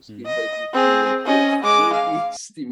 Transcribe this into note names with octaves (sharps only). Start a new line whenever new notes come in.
D#5
C4 G#4
C#4 D#5
G#3 D6
F5